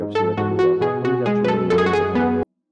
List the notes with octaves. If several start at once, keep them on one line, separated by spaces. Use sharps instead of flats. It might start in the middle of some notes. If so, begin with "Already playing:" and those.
Already playing: G#2
A4
G#2 F#4
F#4
B2 G#4
F#4
G#3 G#4
B4
A4
F#2 A4
G#4
F#4
G#4
B3